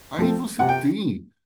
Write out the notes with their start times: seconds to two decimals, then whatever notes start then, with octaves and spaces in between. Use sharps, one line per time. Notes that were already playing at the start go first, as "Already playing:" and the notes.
0.19 F3 A3 C4
0.59 C3 F#5
0.69 G5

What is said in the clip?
Aí você tem